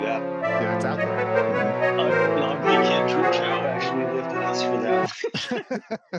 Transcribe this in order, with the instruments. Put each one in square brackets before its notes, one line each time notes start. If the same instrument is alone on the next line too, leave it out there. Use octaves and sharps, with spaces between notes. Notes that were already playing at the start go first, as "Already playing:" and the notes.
Already playing: [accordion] C#3 F3
A2 F3 D5 E5
A2 F#3 C#5 D#5
A4 B4
A#4 C5
B2 F#3 B4 C#5
C#5 D#5
A2 E3 A#4 C5
B2 F#3 G4 A4
A#2 F3 F#4 G#4
F4 G4
C3 E3 F#4
B2 F#3 F#4
A2 F#3 F#4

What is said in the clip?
that. yeah, it's out there. hmm Ug- the ugly kid Joe actually lifted us for that one.